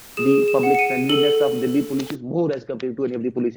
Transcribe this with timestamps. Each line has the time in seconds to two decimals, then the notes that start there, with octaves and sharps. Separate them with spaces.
0.17 G#4 E7
0.48 E7
0.63 F#5
0.75 C#7
0.79 D#7
1.09 A4 F#7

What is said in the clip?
the public friendliness of Delhi police is more as compared to any of the police